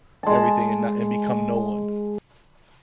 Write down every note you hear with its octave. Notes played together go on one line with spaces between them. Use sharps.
G#3 A5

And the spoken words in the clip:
everything and not and become no one.